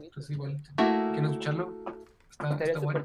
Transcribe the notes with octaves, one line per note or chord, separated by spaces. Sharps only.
A3 A#3 E4 F#4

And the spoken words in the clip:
bonito. Pues igual, ¿quieren escucharlo? Está, Estaría está súper bueno.